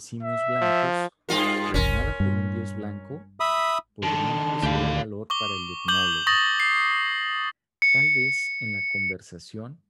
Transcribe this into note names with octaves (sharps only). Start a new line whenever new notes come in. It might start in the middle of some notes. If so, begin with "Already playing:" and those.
E5
F3
G2 F4 A#4
F#1 C2 C#4 A#4
G2
E5 B5 D#6
D3 D#3 A5
D2 G4 F5
C#6 D6 G7
D6 G6 F#7 G7
C#6 D#6 A6 A#6 F#7
C7
C#7